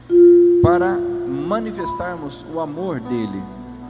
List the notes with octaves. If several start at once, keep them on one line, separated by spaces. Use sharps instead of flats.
F4
B5